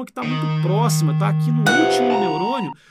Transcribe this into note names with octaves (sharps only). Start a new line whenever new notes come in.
D#3
C3 D#4 F4 B4 F#5
A5 A#5